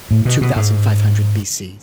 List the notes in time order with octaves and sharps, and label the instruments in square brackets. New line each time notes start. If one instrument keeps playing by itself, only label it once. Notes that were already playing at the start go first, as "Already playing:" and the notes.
[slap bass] A2
B2
B2
G#2